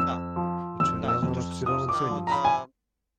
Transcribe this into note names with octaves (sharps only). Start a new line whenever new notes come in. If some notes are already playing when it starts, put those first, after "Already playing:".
Already playing: F2 E6
F3
F2 E6
E6
F2
F3 D#6
D6
F3
A#5
B5
G#5